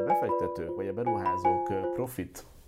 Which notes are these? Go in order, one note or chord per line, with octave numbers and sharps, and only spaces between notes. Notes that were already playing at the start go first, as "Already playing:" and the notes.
Already playing: F4 B4 D5
G#5
F4 B4 D5 B5
F4 C5
F4 C5 G#5
B5
F4 C5 G#5
F4 C5